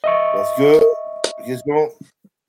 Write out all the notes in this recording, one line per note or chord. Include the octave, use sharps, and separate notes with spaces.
D#5 E5 C#6